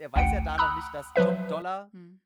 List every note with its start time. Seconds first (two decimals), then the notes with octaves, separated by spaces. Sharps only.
0.16 A1 D2 F#5 G5 C#7 D7
0.58 A#5 B5 D#6 E6 F#6
1.16 F3 F#3 B4 E5